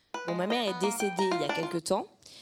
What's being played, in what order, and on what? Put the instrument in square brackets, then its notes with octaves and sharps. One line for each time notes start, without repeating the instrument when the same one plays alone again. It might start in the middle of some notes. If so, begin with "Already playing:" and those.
[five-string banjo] B4
G#3
D#5
B3
A#3
G5
A#5
F4
D4
F4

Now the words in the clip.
bon, ma mère est décédée il y a quelque temps.